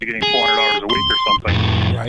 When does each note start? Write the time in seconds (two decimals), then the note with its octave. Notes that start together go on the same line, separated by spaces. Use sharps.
0.22 G#4
0.91 C6
1.48 F2 A2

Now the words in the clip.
to getting four hundred dollars a week or something, Right.